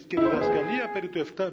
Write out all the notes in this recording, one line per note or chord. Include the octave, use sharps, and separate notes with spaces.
E4
C5
B3
G#4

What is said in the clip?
και διδασκαλία περί του, 7,